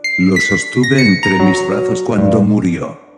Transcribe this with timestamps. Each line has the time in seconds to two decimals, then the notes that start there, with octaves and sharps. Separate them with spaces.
0.04 C7
0.36 B6
0.83 A#6
0.98 C#7
1.23 A#5
1.40 F#3
2.18 G2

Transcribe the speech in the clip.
Lo sostuve entre mis brazos cuando murió.